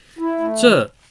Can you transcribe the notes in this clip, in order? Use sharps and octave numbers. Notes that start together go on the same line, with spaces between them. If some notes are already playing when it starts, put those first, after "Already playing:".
E4
A3
E3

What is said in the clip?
这。